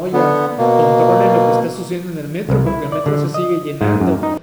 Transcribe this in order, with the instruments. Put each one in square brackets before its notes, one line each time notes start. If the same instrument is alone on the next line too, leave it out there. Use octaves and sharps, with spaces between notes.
[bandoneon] D3 B3
B2 A#3
[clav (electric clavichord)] C2
E4
D5
D3
D#5
G#2
F#2
D#4